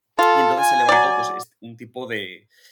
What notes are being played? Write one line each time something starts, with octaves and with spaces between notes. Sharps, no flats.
F4 A4
G#5
F#3 D5